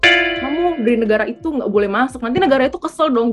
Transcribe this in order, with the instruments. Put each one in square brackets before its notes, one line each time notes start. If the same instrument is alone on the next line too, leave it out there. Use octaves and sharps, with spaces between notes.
[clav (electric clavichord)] E4 F4 D5 F#5